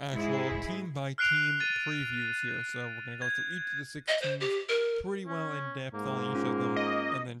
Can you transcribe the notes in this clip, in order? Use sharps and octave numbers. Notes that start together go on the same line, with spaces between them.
G#2 G#3 E4 G#4
F6 F#6 C7 D7 F7
A6 D#7
G#6
D#5
C5
G4
A#4
C#4
G#2 A#3
C#4 F4
D#5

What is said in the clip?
actual team by team previews here. So, we're going to go through each of the six teams pretty well in depth on each of them and then